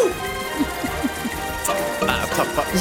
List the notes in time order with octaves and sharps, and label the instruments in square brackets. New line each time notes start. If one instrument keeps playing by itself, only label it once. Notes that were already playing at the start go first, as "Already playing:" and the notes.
[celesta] G4 F#5
[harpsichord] D4 F4 G#5 [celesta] D5 C#6
[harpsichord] D#2 D#5 D#6
[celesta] F4 C#6 F#6 [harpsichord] C5